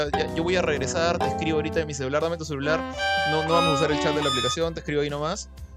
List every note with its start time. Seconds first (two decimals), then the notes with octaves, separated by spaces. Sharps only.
0.13 F#2 B2 D#4 G#4 G5
1.20 G#3 A3 A4 C5 G5
2.64 C4
2.96 D5 G5
3.49 C#4 D#6
3.90 D4 F#4
4.22 D#6 A6